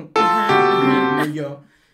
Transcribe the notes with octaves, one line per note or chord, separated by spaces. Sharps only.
F4 A4
B2 G4
C4